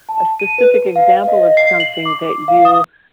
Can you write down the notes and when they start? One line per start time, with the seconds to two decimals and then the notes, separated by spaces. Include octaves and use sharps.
0.09 A5
0.39 D#7
0.58 B4
0.96 F5
1.28 D#5
1.57 C7
1.80 F#7
2.05 D6
2.48 F5
2.65 D#6